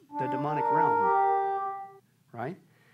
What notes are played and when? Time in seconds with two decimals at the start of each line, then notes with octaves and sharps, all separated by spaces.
0.12 D4
0.56 A#4
1.00 G4